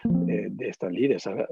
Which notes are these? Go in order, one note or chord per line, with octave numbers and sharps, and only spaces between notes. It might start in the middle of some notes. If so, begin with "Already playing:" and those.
F3 A#3 C4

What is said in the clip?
eh, de estas líderes.